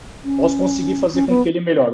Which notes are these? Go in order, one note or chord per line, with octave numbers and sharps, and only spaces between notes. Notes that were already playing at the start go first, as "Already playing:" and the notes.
C#4
C#4
B3